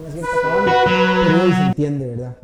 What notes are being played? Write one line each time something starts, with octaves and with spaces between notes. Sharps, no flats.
B4
F#4
F#3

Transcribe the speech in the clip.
una cierta Sí. cabanga, pero ahí se entiende, ¿verdad?